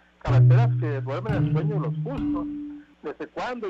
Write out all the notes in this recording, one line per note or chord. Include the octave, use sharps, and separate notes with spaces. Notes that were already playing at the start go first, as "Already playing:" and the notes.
B2 D4
D3 D#3
D4